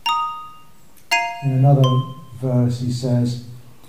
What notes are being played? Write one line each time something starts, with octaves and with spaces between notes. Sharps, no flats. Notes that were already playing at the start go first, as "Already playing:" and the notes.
A#5 D#6
F5 A#5 G#6 C7 D#7
C6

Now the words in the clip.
In another verse, he says,